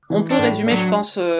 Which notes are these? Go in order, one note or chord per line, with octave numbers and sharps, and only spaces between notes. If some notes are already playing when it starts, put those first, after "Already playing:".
E3
D4
A2
D4
F#3